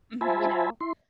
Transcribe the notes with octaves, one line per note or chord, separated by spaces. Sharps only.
F4 C5 E5 G#5 A5 B5
E4 C6